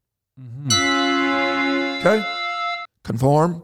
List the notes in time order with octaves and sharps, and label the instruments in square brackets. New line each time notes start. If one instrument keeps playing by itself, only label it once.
[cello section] C#4 F4 [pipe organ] F5 E6 [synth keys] F#6 B6